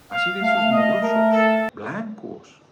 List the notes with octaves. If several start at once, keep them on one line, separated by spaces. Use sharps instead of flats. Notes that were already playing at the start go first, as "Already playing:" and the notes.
F5
A3 F5
A3
A3 D#5
A3 A#4
A4